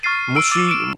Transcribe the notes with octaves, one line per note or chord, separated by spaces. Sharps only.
C#6 F6 A6 C7 D#7
E6 D7
D6 A6
D7 E7